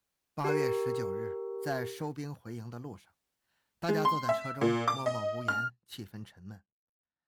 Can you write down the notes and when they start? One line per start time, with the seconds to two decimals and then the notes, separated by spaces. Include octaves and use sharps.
0.44 G4 A#4
3.89 G#3
4.05 C6
4.29 E5
4.61 A#2
4.88 D6
5.06 D#5
5.48 F6